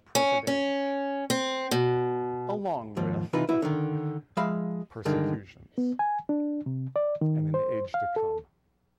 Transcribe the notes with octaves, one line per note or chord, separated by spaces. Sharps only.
C#4
C#4
C4
B2
D#2 G#2 F3
C3 E3 D#4 F4 B4
E4 F#4 B4
D3 D#3
F3 G#3 E5 F5 B5
G2 D3 D#3 G#3
B3
G#5
D4
C3
D5
D#3
C5
F5
A4